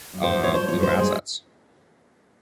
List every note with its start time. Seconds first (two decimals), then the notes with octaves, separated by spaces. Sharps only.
0.13 F#2
0.24 C5
0.34 F3
0.44 C#5
0.54 F3 C5
0.68 F#2 C#5
0.83 C5
0.94 G#3 G#4